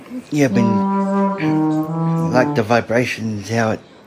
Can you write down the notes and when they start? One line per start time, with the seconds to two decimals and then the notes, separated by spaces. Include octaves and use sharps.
0.49 G3
1.39 D#3
1.86 E3
2.31 D3